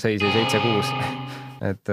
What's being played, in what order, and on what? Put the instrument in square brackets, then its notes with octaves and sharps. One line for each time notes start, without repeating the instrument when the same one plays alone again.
[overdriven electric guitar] C3 G#4